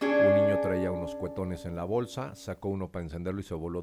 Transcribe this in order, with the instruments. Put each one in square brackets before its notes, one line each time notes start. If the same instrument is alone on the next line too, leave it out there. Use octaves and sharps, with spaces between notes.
[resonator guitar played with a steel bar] C#4 D4 G#4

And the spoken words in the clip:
un niño traía unos cuetones en la bolsa, sacó uno para encenderlo y se voló